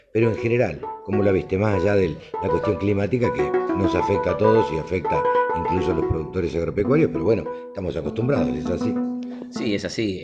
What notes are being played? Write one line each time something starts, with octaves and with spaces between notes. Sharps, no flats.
B4
F#4
A4
F#4
B4
A4
B4
D5
B4
F#4
F#4
E4
E4
A4
B4
D5
B4
A4
A4
B4
B4
B4
A4
A4
F#4
E4
F#4
B3
E4
B4
A3
A3
B3
A3
B3
B3
A3